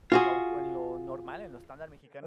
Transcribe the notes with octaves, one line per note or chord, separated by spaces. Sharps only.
F4 F#4 G#4